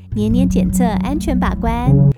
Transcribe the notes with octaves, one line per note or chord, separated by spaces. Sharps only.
A2
F#3
F#3
F#3
F#3
A3
F#3
E3
E3
C#3 F#3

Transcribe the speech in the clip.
年年检测安全把关，